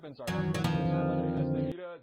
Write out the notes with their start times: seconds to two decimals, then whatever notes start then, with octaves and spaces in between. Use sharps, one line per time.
0.27 F#2 E3 F#3
0.38 D#3
0.48 E3
0.54 F#3
0.64 F2 D#3 F3
0.75 D3
0.85 D#3
1.37 D3